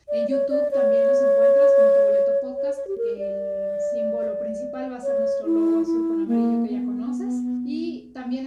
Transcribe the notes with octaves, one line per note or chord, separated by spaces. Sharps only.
D5
C#5
D5
C#5
C#5
C#5
G4
A#4
D5
C#5
E4
E4
A#3
B3
B3